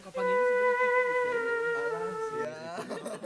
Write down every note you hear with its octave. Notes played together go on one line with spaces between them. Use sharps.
C5
B4
A#4
A4